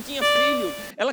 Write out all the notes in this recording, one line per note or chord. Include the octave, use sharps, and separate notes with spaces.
D5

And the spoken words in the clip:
tinha filho. Ela